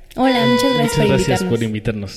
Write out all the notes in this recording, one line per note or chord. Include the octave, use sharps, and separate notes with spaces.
B4
A#4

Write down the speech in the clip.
Hola, muchas gracias, muchas gracias por invitarnos.